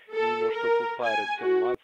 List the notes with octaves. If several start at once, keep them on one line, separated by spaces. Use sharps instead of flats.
A4
A#4
G#5
F#4